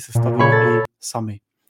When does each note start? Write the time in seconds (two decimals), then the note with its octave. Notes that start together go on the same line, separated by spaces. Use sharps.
0.15 A#2
0.39 C#3 C#5 B5
0.52 A4 A6